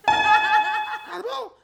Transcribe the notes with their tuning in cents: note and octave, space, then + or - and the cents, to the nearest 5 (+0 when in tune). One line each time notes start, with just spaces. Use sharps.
G#5 +40